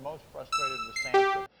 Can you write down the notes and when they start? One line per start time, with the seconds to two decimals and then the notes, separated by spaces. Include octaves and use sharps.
0.52 E6
0.96 C7
1.14 G4